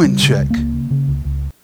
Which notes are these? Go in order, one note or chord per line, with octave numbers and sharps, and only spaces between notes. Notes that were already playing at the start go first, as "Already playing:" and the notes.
C#3 G3
C#3
G#3
C#2
A#3
C#2
C#3
C#3
C#2
C#2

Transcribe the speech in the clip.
in check?